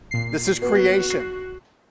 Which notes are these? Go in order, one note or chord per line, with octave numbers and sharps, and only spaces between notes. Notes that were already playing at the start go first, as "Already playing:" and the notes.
A#2 C7
B3 F#4
C7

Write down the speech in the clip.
This is creation.